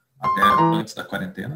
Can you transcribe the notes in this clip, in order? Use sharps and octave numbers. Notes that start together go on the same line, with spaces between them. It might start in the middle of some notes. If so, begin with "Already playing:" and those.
C6
D6
C6
E3 A#5